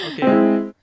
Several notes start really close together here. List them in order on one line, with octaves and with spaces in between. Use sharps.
C4 G#3 E4